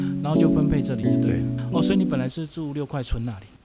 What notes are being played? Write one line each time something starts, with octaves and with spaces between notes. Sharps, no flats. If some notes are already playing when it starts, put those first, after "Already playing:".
Already playing: C#3 F#3 C#4
F#3 A3 C#4 E4
B2 A3 C#4 E4
F#3 B3 D4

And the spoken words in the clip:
然后就分配这里就对了。对哦，所以你本来是住六块村那里，